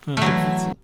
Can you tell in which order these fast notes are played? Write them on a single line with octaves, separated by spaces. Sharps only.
A3 F#3 E3